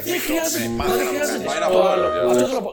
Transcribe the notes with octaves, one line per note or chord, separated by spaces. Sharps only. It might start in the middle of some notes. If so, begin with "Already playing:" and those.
A#2
F#4
A3
D#5
F#3
D#5
B2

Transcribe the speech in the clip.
Δεν Μην το- χρειάζεται. ναι, Μα μάθε δεν να το χρειάζεται. Μα είναι Το απλό, άλλο- παιδιά, Αυτό εντάξει. θέλω να πω.